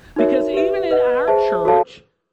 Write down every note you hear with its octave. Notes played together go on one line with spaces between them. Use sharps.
D#4 F#4 A#4 C#5 E5
G4 B4 E5
B4 D#5 F#5
G#4 C5 E5 A5
F#4 A4 C#5 F5 A5